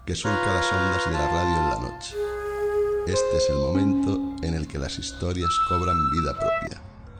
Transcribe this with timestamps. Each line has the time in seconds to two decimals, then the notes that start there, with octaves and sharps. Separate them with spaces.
0.24 F4 B4 C#5 A#5 F6
1.13 F4 A5
2.12 G#4
3.13 C5
3.75 C#4
5.43 E6
6.39 E5